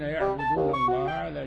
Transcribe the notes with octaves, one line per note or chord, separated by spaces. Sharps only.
G3
A5
D#2
C#6
F#4
G5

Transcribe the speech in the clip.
يعبدون الله على